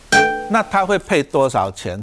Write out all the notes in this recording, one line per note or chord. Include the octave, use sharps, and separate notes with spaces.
G5